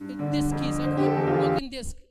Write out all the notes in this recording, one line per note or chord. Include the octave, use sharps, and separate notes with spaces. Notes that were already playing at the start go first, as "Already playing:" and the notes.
Already playing: G2
D3 D5
F2
D3 C5
G4
A4
E2
F4